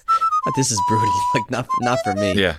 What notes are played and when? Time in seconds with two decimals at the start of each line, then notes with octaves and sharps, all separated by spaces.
0.08 E6
0.21 E6
0.31 D#6
0.43 C6
0.54 A5
0.77 B5
1.69 C6
1.81 F#5
1.93 E5
2.04 F#5
2.16 D#5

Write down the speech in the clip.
this is brutal. Like not not for me. Yeah.